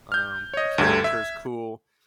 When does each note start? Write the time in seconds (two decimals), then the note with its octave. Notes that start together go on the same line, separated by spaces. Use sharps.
0.12 F6 G6
0.54 C#5 D#5
0.78 D2 G2 D3 G4 G#6
1.04 E5